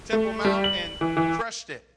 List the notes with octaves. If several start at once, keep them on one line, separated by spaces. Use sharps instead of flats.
A3
G3
F#7
E3
E3